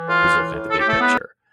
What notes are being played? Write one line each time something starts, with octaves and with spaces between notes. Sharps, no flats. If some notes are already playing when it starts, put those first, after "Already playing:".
Already playing: E3
A2 F4
A2
A4
G4
A3 A4
B3 B4